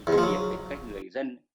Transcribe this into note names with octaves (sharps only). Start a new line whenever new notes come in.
E2
G#2
F3
F#3